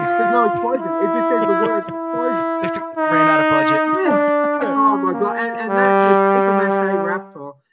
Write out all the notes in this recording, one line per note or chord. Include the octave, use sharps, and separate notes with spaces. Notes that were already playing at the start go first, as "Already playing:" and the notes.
Already playing: F4
E4
E4
D#4
D4
C#4
A#3
G3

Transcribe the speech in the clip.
There's no explosion. It just says the word explosion. They ran out of budget. Yeah. Oh my god. And and that the paper mache raptor.